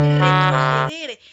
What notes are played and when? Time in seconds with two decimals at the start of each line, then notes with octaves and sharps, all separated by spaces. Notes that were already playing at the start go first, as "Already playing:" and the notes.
Already playing: D3
0.21 F#3
0.52 C3